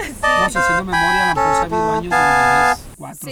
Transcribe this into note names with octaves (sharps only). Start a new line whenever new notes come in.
D5 D#5 A5
C5 F5
G5 G#5 B5
C#4 A4
A3
B3 F5 G#5 A5